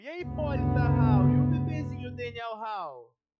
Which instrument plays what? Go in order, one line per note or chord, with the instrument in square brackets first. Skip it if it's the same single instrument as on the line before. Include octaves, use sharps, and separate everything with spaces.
[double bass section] G1 D2 C#3 B3